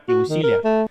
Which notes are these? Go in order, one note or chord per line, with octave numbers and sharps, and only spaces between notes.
F#4
D#3
A#4
A3